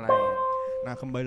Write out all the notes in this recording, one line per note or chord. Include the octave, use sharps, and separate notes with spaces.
C5